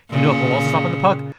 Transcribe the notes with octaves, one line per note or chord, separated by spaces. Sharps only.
A#2 C#3